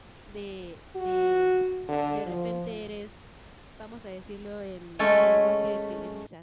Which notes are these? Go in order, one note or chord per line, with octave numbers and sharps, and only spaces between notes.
F#4
D3
F3
G#3 A3 C#4 A4